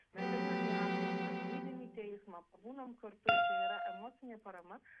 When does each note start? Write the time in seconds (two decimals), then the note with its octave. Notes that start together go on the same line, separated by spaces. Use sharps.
0.15 F3 F#3 A3 B3 G4
3.29 F5